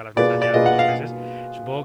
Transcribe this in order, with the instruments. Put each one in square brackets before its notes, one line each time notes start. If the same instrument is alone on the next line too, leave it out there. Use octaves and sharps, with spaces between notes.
[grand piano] B2 A#3 F4 G#4 B4 [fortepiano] D5
[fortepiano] D5
[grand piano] B2 A#3 F4 G#4 B4 [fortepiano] D#5
[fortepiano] F#5
F5